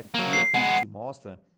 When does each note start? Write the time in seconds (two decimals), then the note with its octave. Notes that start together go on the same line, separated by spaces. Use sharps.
0.14 F#3 A#3
0.33 C7
0.54 G#3 B3 F#5